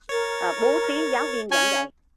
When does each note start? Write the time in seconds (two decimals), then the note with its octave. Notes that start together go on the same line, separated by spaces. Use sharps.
0.09 A#4 C#5 A6
1.52 C#4 G#5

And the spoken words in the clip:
à, bố trí giáo viên giảng dạy